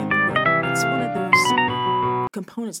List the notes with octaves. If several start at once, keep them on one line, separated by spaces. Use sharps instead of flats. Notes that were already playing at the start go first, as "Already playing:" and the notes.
Already playing: G#2 D#3 C4
G3 D5
C3
D#5
E3 E5
C3 F5
A3
D4
F#3
B2 C6
B3 B5
A#5
B2 B5
F#3
B2